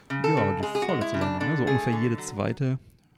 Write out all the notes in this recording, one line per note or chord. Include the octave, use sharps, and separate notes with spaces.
C#3
A4
C#3
G#3 G#4
G#4
F#4
G#3
E4
C#3
D4
D3 D4
A3 G#4
D3
F#3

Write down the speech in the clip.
Ja, die vorletzte Sendung, ne? So ungefähr jede zweite